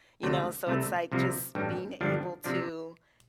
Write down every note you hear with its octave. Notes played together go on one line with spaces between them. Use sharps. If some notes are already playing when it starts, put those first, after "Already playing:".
D2 C3 A3
C2 C3 A3
C2 C3 F3
A1 G2 G3
G1 G2 F3 D4
C3 F3 D4